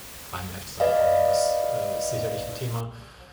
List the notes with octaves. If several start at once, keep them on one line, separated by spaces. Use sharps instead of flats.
B4 D5 D#5 F5